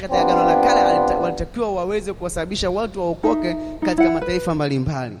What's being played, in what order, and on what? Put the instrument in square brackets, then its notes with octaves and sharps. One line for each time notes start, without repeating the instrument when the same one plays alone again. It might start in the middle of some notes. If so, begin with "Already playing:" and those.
[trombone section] G2 B3 C4 D4 F4
[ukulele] D#4 E5
D#4
E4 F#5
B4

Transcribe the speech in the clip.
katika Agano la Kale walitakiwa waweze kuwasababisha watu waokoke katika mataifa mbalimbali